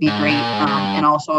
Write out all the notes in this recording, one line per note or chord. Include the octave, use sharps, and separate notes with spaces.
G#2
A#2
G#2
G#2
G2